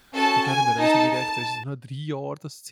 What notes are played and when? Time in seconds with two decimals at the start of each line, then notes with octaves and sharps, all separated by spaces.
0.15 C#4 F#4 A4 A5
0.47 G#5
0.79 D#4 A4 A5
1.12 A5